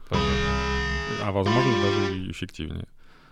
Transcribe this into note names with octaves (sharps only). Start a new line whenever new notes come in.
C2 G#4 B5
F4 G4 B5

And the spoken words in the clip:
Понятно. А возможно даже и эффективнее.